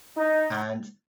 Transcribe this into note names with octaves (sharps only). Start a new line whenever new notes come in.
D#4